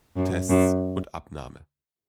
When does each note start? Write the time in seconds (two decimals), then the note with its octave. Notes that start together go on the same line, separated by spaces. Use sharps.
0.16 F#2
0.49 F#2